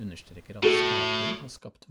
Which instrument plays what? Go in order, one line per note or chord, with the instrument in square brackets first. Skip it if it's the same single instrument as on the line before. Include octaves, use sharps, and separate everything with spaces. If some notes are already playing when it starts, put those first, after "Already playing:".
[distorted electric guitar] A2 [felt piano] F#4 A4